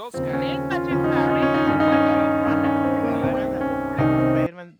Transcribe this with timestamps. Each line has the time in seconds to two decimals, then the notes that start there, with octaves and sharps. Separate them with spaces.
0.13 D#2 C#3 F3 C4
0.33 C#4
0.72 F4
0.90 D#2 C#3 F3 C#4
1.04 D#4
1.17 C#4
1.29 D#4
1.42 C#4
1.54 D#4
1.67 G2 D#3 C#4
1.80 D#4
1.92 C#4
2.45 G2 D#3 C#4
2.64 C#4
2.84 C4
2.95 C4
3.02 A#3
3.22 C2 C3 D#3 C4
3.61 C#4
3.98 C2 C3 D#3 D#4
4.19 C4